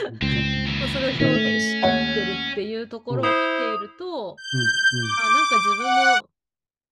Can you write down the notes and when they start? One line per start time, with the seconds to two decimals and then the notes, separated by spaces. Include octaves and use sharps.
0.22 C#2 C4
0.67 D#2 E3
1.20 A#2 D#3 C#4
1.35 A3
1.82 D#2 C#5 F#5
3.23 E4 C5 D#6
4.37 G6
5.02 D6
5.79 F#5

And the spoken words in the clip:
それを表現しきってるっていうところを見ていると、うん。うん、あなんか自分も